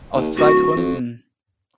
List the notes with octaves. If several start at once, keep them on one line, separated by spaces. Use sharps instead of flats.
D#2
D1 F#4
F2